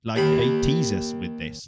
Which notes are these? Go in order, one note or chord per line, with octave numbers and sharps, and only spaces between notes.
D#2 B5